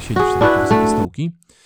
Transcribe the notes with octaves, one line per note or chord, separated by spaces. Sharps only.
F#4 G#4
D4 E4 F#4 B4
A3